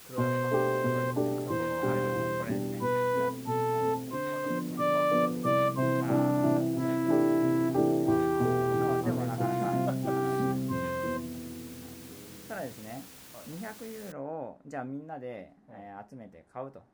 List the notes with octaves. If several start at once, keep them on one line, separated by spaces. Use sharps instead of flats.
B2 C5
A3 D4 G4
B2
A3 D4 G4
E2 C5
B2 G3 D4 G4
E2
B2 G3 D4 G4
B2 B4
A3 C4
B2 A4
A3 C4
D3 C5
F3 B3 D4
D3 D5
F3 B3 D4
C2 D5
C3 E3 C5
C2 D4
C3 E3
C3 E4
E3 A3 D4 G4
C3
E3 A3 D4 G4
E2 G4
B2 A3
E2
B2 A3
C2 F4
C3 G3 C4
C2 G4
C3 G3 C4
F2 C5
E3 B3 E4